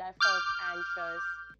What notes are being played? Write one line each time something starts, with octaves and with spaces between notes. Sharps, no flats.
D6 F6 G6